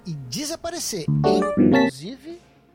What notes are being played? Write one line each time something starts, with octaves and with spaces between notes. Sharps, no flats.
D2
F#3 G3 A3 D4 F#4
D5
G2 B2 D#3 F3
C3 A#3 C#4 A5 B6